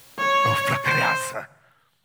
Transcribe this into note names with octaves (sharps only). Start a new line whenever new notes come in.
C#5
C5